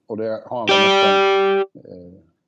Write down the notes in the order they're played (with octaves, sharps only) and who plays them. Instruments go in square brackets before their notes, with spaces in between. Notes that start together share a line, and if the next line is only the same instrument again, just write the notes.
[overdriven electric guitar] G4 D5